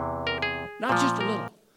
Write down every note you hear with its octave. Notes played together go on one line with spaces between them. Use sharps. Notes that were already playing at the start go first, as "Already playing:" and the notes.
Already playing: E2 C3 E3
A#4
G#4
A#2 F3
A#4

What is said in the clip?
Not just a little,